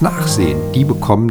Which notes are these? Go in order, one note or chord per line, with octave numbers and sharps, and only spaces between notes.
F3
D#3
G2
A#3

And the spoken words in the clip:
Nachsehen. Die bekommen